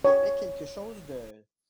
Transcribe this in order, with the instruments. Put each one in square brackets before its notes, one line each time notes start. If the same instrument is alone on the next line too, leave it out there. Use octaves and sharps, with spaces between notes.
[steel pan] C#5